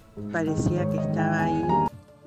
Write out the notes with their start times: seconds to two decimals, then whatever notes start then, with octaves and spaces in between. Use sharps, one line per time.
0.17 G#2
0.47 D#3 G#3
0.78 G#2 C#5
0.98 D#5
1.09 D#3 G#3
1.19 G5
1.38 E2 G#5
1.63 G#5
1.69 D#3 G3 A#3 A#5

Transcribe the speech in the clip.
parecía que estaba ahí.